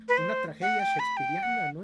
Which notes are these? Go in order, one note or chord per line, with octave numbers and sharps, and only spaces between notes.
B4
C5
F#5
G5
B5
G5
F#5